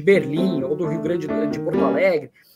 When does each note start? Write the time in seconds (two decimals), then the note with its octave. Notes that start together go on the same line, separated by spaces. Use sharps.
0.14 D#3
0.36 F#3 A3 C4
0.60 F#3
0.83 A3 D4
1.06 F#3
1.28 A3 D4
1.51 D#3
1.73 G3 A#3 C#4